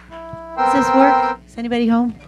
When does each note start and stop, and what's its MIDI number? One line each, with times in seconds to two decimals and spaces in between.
0.10 0.55 64
0.57 1.31 59
0.57 1.31 60
0.57 1.31 70
0.57 1.31 79
0.57 1.31 84
0.57 1.31 88